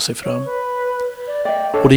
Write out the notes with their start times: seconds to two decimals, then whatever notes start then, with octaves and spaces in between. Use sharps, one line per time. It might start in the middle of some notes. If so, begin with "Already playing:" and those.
0.24 C#5
0.46 B4
1.27 D5
1.45 D5 D#5 G5
1.73 D4 A4 C#5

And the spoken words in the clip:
sig fram. Och det